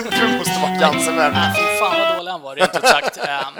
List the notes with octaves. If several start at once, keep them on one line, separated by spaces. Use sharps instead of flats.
B3 G4
F#3
C4 E4
G2 G5
G#4 D#5
E4 E5